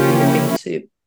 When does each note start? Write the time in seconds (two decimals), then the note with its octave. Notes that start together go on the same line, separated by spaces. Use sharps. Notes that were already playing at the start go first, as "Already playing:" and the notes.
Already playing: C#3 F3 A#3 C#4 F4 G4
0.26 E4